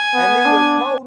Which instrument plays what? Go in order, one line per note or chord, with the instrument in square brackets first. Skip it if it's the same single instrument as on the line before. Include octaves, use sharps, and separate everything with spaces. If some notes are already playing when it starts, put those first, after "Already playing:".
Already playing: [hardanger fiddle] G#5
[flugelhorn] B3
D4